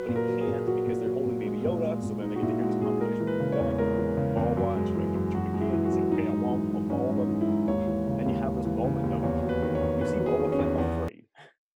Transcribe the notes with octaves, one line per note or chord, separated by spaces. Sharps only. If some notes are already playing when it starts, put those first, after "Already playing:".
Already playing: F#3 B4
A#2
A#4
F#3
G#4
A#2
F#3 F#4
A#2
F#3
A#2
G#3
A#2
G#3
A#2
G#3 D#4
F#4
A#2 E4
G#3 F#4
A#2 G#4
G#3 A#4
E3
B4
C#3
C#5
E2
G#3 A#4
E3
C#3
E2
F#2
G#3
E3
F#2
F#2 F#4
G#3
E4
E3
F#4
F#2
G#2 D#4
G#3
E3
G#2
G#2 C#4
G#3
D#4
E3
E4
G#2
D#2 C#5
E3
C#3
D#2
D#2
E3
C#3
D#2
E2 C#5
F#3
B4
D#3
C#5
E2
E2 B4
F#3
G#4
D#3
C#4
E2
E2 B3